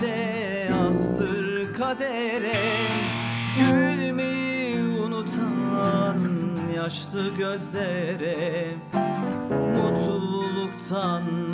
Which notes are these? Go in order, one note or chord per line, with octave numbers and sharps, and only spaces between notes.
B1 B3 C4 F4
A#2 E5
C4
C#3 F#3 G3 B3
F4 E5 G5
B3 D4
E2 C#3 G#3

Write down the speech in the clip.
de azdır kadere. Gülmeyi unutan yaşlı gözlere Mutluluktan